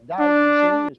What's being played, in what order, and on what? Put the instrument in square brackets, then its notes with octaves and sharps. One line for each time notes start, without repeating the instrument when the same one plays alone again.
[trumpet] D4